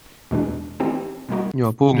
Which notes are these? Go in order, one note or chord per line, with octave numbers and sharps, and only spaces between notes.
E2 B2 G#3 B3 D4
E3 A3 C4 D#4 G4
B2 G3 A#3 D#4 F#4